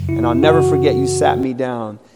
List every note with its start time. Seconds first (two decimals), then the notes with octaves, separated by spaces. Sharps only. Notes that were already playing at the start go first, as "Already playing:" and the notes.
Already playing: F#2 C#3 F#3
0.09 E4
0.42 F#2 C#3 E3 F#4